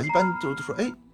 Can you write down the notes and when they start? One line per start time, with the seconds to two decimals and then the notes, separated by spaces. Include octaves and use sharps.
0.04 C7
0.09 A#5
0.15 B5
0.21 F6